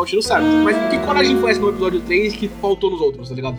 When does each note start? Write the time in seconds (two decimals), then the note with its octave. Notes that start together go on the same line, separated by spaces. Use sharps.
0.25 B3
0.36 A#3 D#4
0.54 A#3
0.67 G#3
0.71 A#3 E4
0.83 F#3
0.95 F#3
1.06 G#3 F#4
1.24 A#3